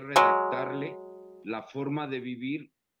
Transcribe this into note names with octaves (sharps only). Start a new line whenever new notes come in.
F#3 G#3